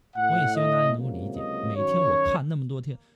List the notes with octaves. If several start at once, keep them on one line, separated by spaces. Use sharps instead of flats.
A2 A3 F#5
D#5
C#2 C3 F#3 A#3
D#5
F#2 D#3 F#3 C#5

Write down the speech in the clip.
我也希望大家能够理解，每天我看那么多天